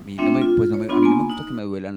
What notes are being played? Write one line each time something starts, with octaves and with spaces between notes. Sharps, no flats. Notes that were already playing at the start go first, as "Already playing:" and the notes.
A3 C4 D4 F4 E5 G5
F4
C#5
B3 D4 F4 C6
A#3 B3 G#5
D#4